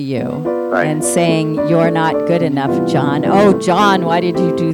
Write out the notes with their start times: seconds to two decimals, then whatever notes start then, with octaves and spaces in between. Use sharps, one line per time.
0.17 B3
0.45 F4 B4 D5
0.72 B3
1.00 F4 B4 D5
1.29 A3
1.57 D4 A4 D5
1.84 A3
2.11 D4 A4 D5
2.40 C3
2.67 E3 G3 B3 F4
2.95 C3
3.23 E3 G3 B3 F4
3.51 A3
3.79 C4 E4 G4
4.06 A3
4.34 C4 E4 G4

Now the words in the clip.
you Right. and saying, You're not good enough, John. Oh, John, why did you do